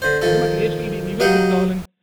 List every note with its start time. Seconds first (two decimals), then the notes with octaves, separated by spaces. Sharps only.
0.02 D3 C5
0.22 D#3 F3 A4
1.20 F#3 D#4 G4 F5 F#5